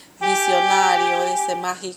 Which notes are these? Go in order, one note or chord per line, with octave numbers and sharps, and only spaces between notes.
G4 G#5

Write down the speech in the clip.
visionario, esa